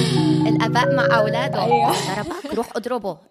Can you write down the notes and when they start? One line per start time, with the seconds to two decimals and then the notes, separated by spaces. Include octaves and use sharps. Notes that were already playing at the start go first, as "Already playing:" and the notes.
Already playing: C#3 E3 B3 F#4
0.17 D#4
0.41 D#4
0.64 B4
0.82 C#5
1.00 C#5
1.18 D#5
1.53 F#5
1.71 G#5
1.85 B5
1.89 A#5
2.07 A#5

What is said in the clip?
الآباء مع أولادهم. أيوة. ضربك روح اضربه.